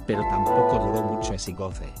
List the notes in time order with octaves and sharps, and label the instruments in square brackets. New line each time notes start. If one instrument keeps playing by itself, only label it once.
[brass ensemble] E3 G3 [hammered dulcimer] F4 A4
[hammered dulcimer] A2 [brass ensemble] B3 B4
[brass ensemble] E4